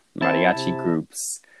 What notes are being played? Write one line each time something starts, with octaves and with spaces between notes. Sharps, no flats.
C4 E4 A5
C3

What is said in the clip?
mariachi groups,